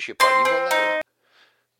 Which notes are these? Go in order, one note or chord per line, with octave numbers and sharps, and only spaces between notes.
C4 C6
C4
D#4